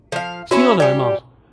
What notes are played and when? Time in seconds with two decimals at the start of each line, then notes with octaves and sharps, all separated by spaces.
0.12 F3 F5
0.51 C#4 E4 F#4
0.80 G3 G4 D5 G#5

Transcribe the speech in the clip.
Sim ou não, irmãos?